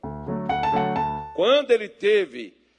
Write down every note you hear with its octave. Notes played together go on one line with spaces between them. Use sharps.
D2
D3 F#3 A3
D2 F#5
A5
D3 F#3 A3 F#5
D2 A5